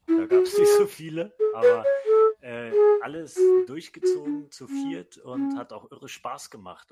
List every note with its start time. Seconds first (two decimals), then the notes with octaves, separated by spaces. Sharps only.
0.08 E4
0.31 F#4
0.52 G#4
1.40 A4
1.62 B4
1.84 C#5
2.06 A4
2.72 G#4
3.37 F#4
4.03 F#4
4.25 D4
4.69 C#4
5.34 C#4